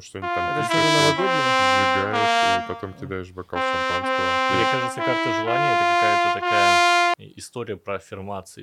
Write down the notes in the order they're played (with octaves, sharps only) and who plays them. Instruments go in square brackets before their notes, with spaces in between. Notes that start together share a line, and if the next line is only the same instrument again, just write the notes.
[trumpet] F4
E4
C4
A#3
C4
C4
E4
F4
F4